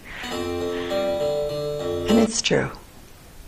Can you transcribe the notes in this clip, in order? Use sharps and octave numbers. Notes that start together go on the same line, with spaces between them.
B3
F2 C4
F2
G3
D3
D3
F2
A3 C4 D4